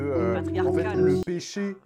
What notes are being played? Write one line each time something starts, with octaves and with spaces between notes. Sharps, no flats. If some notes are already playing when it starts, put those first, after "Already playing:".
Already playing: F#2 D#4
C#3 F#3 E4
F#2 F#4
F#4
E4
C#3 F#3 F#4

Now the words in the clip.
euh, en Patriarcal fait, le aussi, péché.